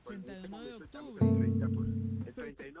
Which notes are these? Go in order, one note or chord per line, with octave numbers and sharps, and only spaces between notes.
G2 C3 A3 A#3